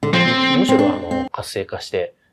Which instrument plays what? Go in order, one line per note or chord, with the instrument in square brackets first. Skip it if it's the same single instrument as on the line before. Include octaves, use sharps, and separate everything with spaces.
[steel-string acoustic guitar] D3
[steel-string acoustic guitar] F3 [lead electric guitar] C4
[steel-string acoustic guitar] C4
D4
C4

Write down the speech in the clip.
むむしろあの、活性化して、